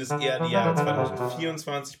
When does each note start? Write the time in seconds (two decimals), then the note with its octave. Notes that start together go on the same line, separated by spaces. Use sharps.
0.10 D3
0.40 E3
0.54 G3
0.64 E3
0.76 D3
0.87 D3
0.97 C3
1.19 B2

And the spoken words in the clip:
es eher die Jahre 2024